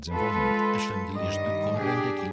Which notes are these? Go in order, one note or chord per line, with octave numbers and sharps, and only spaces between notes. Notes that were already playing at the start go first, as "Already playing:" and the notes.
G#3 F4 A4 B4
G2 D#3 G3 D#5
D4 G4 G#4